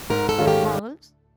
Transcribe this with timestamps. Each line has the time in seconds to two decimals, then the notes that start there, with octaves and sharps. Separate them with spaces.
0.10 G#2 A#4
0.29 A4
0.38 D#3 G#3 C#4 F4
0.48 G4